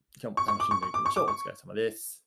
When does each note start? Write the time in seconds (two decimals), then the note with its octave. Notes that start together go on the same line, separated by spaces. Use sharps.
0.37 C#6
0.48 C#6
0.60 D6
0.71 C#6
0.82 C#6
0.94 D6
1.06 C#6
1.16 D6
1.28 C#6